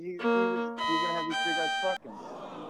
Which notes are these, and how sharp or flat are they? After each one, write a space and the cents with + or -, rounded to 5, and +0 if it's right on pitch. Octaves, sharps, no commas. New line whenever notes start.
A#3 +0 C#5 +0
D#5 +30 B5 +30
D#5 +10 G5 +0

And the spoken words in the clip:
He he was he's gonna have these three guys fucking.